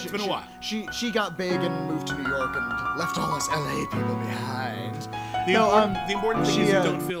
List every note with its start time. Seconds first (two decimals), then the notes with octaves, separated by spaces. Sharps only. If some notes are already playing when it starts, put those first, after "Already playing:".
Already playing: F#3 B3 F#6
0.88 F#6
1.49 C#3 F#3 C#4
2.10 F#6
2.25 F6
2.41 D6
2.55 F6
2.71 F6
2.85 D6
3.01 C#6
3.17 C#6
3.31 B5
3.41 C#6
3.51 B5
3.92 A2 F#3 B3
5.13 G#5
5.34 F#5
5.54 F5
5.74 F#5
5.95 G#5
6.15 B5
6.34 D3 F3 B3 D4 D6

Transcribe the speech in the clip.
she- It's been a while. She she got big and moved to New York and left all us LA people behind. The, No, important, um, the important thing she, is you uh, don't feel